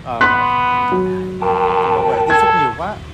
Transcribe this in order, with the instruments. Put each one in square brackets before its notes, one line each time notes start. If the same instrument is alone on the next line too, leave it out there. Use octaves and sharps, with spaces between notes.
[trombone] B3 [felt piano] C6 F#6 B6
[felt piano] F#3
[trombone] F2 [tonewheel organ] A#4 G5 A5
[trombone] A4 [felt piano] G#6